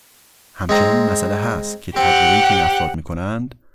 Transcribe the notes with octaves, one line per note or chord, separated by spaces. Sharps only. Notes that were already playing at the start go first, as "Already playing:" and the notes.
G#3 C4 A#5
C4 G4 F#5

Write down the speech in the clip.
همچنان این مسئله هست که تجربه‌ای که این افراد می‌کنند